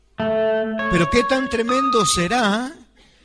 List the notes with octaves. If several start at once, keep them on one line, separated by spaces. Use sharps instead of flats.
A3
C#5
D#6